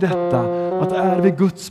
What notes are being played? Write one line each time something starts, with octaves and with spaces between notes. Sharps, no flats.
F#3
F3
F#3
F#3
F3